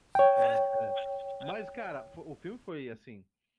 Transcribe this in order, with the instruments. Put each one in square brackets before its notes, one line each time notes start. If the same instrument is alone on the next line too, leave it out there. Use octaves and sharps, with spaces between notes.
[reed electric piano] C#5 G5